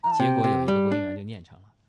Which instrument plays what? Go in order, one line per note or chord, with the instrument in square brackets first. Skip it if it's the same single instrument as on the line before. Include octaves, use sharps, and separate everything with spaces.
[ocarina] A#5
A5
[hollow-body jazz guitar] C3 [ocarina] G5
[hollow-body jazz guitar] C3
G3
D4